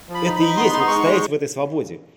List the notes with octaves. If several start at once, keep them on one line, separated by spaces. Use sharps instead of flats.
F3
B5
D#4
D#4 B5
B3 C6
D#4
G#3 C#6
G#3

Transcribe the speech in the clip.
Это и есть вот стоять в этой свободе